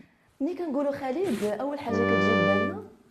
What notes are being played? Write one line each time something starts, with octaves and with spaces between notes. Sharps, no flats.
G2 D5